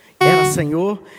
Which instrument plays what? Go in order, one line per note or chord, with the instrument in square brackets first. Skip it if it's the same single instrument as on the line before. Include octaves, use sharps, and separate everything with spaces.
[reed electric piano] D3 [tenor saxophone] F#4
[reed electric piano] D3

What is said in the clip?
era Senhor.